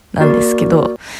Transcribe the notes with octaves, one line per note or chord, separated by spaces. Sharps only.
A#3 F#4 A#4 D5